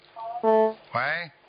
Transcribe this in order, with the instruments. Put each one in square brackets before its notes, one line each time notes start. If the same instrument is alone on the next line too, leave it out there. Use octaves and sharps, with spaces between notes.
[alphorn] A3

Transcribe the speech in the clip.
喂，